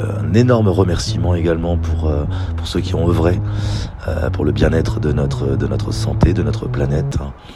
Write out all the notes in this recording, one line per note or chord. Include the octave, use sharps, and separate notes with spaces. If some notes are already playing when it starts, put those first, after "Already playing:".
Already playing: G#2
A2
F#2
E2
F#2
E2
F#2
A2
G#2
E2
F#2
G#2
A2
B2
C#3
B2
A2
G#2
A2
B2
C#3